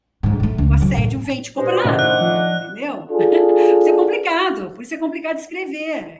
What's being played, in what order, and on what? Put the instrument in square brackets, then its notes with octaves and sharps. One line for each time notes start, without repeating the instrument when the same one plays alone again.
[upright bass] D2 G#2
A2 A3
C#2
D2 F#3
A2
[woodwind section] G2 A#2 G#3 [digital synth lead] C5
[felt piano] A2 D#3 C#4 [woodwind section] D4 D#5 F#5
[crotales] F#6
[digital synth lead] F3
[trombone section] D4 F4 G#4 A4